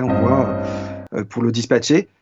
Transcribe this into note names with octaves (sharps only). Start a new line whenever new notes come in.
A1 G2 C4 G4 D#5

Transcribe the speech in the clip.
on voit pour le dispatcher.